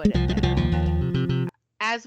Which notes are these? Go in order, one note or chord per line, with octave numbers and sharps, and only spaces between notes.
G#3
C2 F3
C2 F3
G#3
C2 F3
D#2 F3
D#2
D#2
C3
C3
C3